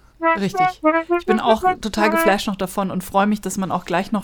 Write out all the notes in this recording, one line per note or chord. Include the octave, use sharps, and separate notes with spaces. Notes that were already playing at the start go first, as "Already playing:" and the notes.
E4
G4
F#4
D#4
E4
F4
F#4
G4
F#4
E4
D#4
E4